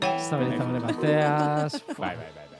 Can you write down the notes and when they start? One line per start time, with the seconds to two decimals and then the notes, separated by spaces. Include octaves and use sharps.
0.02 E3 C#5 F#5 G5
0.39 B3 D#4
0.98 F#4 A#4 C6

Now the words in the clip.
Zabalitza bere bateaz, Bai, bai, bai.